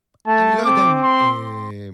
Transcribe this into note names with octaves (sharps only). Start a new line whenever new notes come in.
A3 A5
C4 D6
C6